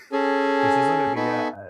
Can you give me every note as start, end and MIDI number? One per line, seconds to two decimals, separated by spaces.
0.12 1.13 61
0.12 1.13 68
0.12 1.13 69
0.12 1.13 80
1.16 1.48 59
1.16 1.48 63
1.16 1.48 69
1.16 1.48 80
1.16 1.48 83
1.16 1.48 85